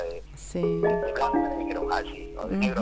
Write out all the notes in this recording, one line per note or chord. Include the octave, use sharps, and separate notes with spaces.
G#4
G#4 D#5 E5 A5
C#5
A#5 D6
D4 E4 F5 G#5
G#4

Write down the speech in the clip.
de, de, blanco a negro, así, o de negro